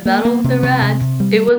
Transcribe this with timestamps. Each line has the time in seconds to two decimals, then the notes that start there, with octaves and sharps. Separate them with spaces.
0.05 A#3
0.25 A#3
0.44 C3
0.63 C3
0.82 C3
1.01 C3
1.20 G3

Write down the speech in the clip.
battle with the rats, it was